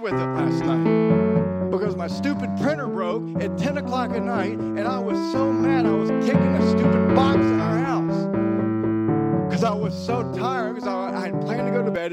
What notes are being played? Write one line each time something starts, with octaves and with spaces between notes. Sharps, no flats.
C3
E3
E3
A3
F#2
F#2
F#3
F#2
G2
G2
D3
A3
E3
F#2
F#2
B3
G3
A2
A2
G3
E4
A2
E3
A3
C4
F#2
A3
F#2
A2
A2
E3
E3
G3
A2
A2
A2
D3
F#2
F#2
F#2
C3
F#3
B3
B3
G3
D3
G3